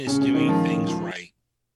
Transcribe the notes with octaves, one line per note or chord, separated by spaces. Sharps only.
C#3 C#4
C#3 C#4
D#3 D#4
F3 F4
F3 F4